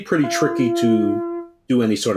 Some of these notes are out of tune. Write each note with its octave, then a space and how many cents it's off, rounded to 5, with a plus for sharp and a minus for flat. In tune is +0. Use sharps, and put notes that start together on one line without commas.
F4 -40